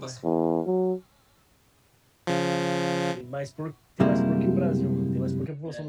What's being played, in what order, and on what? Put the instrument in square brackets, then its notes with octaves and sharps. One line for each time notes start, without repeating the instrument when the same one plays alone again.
[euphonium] E2
F#3
[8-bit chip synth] C#3 F3
[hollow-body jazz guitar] F#2 C3 G3 G#3 A#3 E4